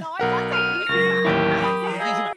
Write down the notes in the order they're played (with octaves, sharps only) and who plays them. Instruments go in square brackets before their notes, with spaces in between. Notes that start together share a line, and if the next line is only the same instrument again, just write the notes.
[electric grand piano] B1 A#4 F#5
[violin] F6 D#7
[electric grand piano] C#2 [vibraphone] F#3 A#4 C#6 [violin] A#6
[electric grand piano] A1 D#2 E4 [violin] G4
[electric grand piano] B5 D#6
[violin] G#4 D#5 [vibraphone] F5 A#5 E6